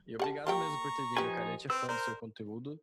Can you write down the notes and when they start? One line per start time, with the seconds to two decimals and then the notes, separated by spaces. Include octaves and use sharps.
0.19 G4 F#5 A5
0.47 A#3 G4 G5 A#5 C#6
1.17 F3 D#4 G4 B4 G#5
1.70 C4 B4 E6
1.89 A#4 C5 D5 G6